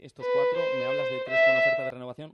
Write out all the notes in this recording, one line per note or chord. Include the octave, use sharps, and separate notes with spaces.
B4
C5
E5